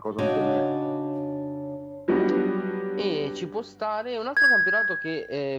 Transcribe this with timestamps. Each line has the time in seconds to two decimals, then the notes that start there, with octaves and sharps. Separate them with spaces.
0.18 C#3 D4 D#4 F#4 C#5 D#5
2.08 F#3 G3 B3 D4 F#4
4.37 G#6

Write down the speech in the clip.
cosa un po' mia. E ci può stare un altro campionato che eh,